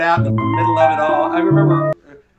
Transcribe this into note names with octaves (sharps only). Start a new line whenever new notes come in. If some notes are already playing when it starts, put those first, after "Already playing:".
A2
C6
A#5
G5
E4
D3
D#5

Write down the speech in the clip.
out in the middle of it all. I remember,